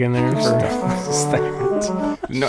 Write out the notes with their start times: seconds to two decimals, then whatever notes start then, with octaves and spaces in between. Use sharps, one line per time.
0.17 D#4
0.34 A3
0.68 B3
0.82 F#3
1.06 D3
1.37 F#4
1.58 G4
1.71 G#3
1.88 F#3
2.00 D4